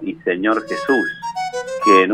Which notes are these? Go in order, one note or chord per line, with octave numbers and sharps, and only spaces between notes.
C#5
C#5
G#6
A#5
F#5
B4
C5
C#6